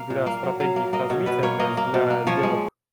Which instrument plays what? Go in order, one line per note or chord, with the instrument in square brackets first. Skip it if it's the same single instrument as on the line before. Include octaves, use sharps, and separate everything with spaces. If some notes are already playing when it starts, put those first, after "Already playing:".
Already playing: [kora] A#3 F5
A#2
A#3 F5
F#3
F#3 F5
A#3
A#3 D#5
B2 C#5
B2 B4
A#3 C#5
A#3 D#5
A#3
B2
A#3
F3 C#5
G#3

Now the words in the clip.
для стратегии их развития, то есть для сделок